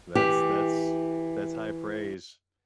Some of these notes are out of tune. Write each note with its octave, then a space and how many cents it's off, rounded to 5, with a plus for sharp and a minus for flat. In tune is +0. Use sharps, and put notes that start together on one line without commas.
E3 +0 G4 +0